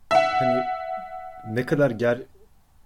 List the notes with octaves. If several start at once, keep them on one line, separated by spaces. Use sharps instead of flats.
E5 F#5